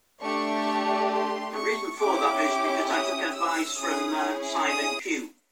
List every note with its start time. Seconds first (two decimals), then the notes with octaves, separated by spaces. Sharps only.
0.21 A3 D4 G4 C#6
1.11 C6
1.55 C#6
2.00 C#4 E4 G4 D6
2.90 D#6
3.35 E6
3.79 C#4 E4 G#4 D#6
4.69 D#6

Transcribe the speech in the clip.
The reason for that is because I took advice from uh, Simon Pugh